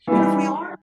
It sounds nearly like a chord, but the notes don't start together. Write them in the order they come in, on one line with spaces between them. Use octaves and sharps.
E3 G3 D#4